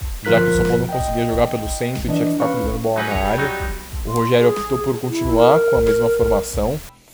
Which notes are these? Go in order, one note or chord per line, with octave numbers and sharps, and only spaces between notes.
G1 F3 F4 A#4 F#6 B6
D#5 G5
E3 D4 D#5
C#4 B4 F5 C#6
F#3 D#4 G#4 B4
C#5
G3
F#3 D#4
C6
G#4
E4
A#4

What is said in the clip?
já que o São Paulo não conseguia jogar pelo centro tinha que ficar cruzando bola na área. O Rogério optou por continuar com a mesma formação.